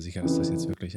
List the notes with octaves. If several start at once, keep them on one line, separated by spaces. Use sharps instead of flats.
F2 C#3 E3